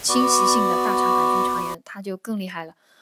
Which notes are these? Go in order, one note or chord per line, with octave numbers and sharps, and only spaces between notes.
B3 F#4 D5